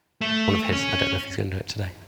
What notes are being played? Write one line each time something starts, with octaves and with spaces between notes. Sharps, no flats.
A3
C#4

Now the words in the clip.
one of his. I don't know if he's going to do it today,